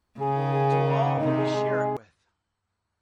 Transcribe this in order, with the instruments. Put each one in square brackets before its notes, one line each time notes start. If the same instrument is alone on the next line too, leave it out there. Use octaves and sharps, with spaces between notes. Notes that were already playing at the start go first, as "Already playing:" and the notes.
[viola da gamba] C#3 [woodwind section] G#4
[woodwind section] D#3
G#4
D#3
A#3
D#3
[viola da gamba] C3 [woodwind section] D#4
[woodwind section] G#4
G#3
G#4